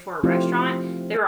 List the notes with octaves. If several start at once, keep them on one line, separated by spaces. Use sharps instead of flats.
F3 A3 C4 E4 F4 G4